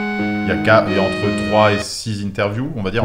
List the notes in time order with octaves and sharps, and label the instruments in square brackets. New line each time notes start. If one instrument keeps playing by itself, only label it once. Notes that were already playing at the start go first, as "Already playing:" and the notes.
Already playing: [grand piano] G#3 [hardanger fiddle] F#5
[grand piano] G#2
D#3
[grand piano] F#3 [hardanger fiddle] D#5
[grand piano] G#2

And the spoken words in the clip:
Il y, a qu'à- il y a entre 3 et 6 interviews, on va dire,